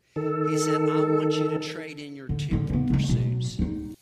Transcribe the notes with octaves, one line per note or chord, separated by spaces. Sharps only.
D#3 A4
D3
D3 G3
C#3 B3
C#3 G#3
B2 F#3
G3 D#4